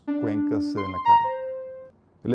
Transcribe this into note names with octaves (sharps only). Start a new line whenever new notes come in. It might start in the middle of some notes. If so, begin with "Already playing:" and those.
D4
C6
A#5
C5